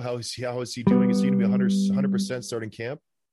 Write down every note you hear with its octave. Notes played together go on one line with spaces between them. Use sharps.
G3 B3